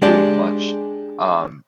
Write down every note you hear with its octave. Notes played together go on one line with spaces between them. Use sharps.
G#3 D4 G4 D5